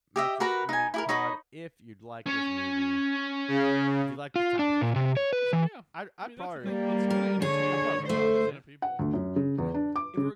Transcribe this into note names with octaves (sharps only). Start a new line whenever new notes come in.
G4 D#5 E5
F#4 A#4 B4 A#5
D#4 G#5
E4 G4 A#4
D#4 C#5 D#5 B5
C#4 C#5
C#3
F4
D4
A#2
C3
C#5
B4
E3
G3 A#3
A#4
D3 G#4 C#5
A3 C5
F#5
D2
F#2
C#3
E2
D4
D6
C#3